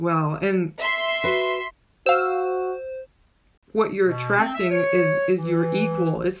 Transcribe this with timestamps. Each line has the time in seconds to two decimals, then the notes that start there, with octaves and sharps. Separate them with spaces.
0.80 E5 C6
1.24 F#4 B4
2.06 F#4 C5 F5 E6
4.06 B2
4.39 C4
4.55 E5
4.71 C#5
5.38 E3